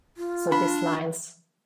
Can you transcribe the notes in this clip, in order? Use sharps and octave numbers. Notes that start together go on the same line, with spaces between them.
F4
D4 B5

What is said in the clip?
So these lines